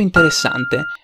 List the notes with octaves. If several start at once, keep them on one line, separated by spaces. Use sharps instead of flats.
F6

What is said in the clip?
interessante